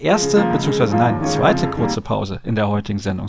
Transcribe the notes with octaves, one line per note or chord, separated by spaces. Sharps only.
F3 G#3
C#3
F3 A#3
C#2
C#3 G#3
G2
F3 A#3 F4
D#2
D#3 G#3 C#4 F4
C#2
C3 F3 G#3
F2
D#3 G3 A#3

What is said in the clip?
Erste, beziehungsweise nein, zweite kurze Pause in der heutigen Sendung.